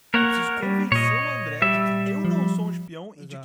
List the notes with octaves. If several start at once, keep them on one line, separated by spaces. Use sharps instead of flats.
A#3 A#4 C#5 F#5
G3
A#2 C#5 D#5
G3 E5
F3